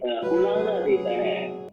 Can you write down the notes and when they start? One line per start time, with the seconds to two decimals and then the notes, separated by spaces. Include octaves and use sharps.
0.22 F#3 B4
0.56 F#3 G#4
0.88 F#3
1.22 F#3